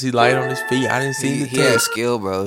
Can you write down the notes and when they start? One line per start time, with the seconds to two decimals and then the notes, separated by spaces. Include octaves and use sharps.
0.21 F#4 A4 E5 A5
1.57 A#4 F6